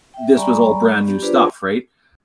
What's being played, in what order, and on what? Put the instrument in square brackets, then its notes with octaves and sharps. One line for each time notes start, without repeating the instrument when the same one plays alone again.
[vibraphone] E5 G5
G3 D5 G#5 A#5 B5 C#6
B3 G4
D4 F4 G#4 B4 C5 D5
B3 G#4 A#4 C#5 A5 C6